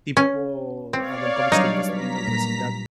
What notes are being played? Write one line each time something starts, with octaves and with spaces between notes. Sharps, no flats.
C#4
C4 C#5 D5 F5
F#3 G3 D4 D#4
B4 A#5 B6
A#2 G3 A#3